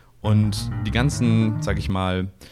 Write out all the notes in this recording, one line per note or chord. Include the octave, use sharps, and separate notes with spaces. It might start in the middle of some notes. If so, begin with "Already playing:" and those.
G#2
G#1
A#2
G2
C2
D#3
A2
E3
D4
D#3
C#2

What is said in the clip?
und die ganzen, sag ich mal,